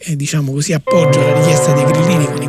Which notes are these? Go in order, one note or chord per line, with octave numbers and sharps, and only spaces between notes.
B2 D3 C5